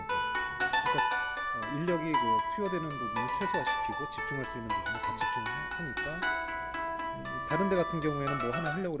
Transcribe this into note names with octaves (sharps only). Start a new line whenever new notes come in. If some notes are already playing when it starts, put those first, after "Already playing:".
Already playing: A4
B4
F#4
F#4 F#5
A5
B4 B5
A5
D5 F#5
D5
E4
E4
E4 B5
E4
D5
D5
B4 A5
B5
F#4 B5
A5
D5 A5
D5
A4
E4
E4 B5
F#5
A4
B5
B4 A5
F#4
F#4
F#4
E4 F#5
E4
E4
E4
D5
E4
D5
D5
F#4 E5
E5
F#4 E5
F#5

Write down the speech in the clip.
하고 그러니까 어, 인력이 그 투여되는 부분은 최소화시키고 집중할 수 있는 부분에 다 집중을 해- 하니까 음, 다른 데 같은 경우에는 뭐 하나 하려고